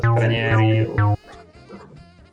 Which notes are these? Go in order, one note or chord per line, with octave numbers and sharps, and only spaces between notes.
A#2
A2
G#2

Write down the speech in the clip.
stranieri sì, o...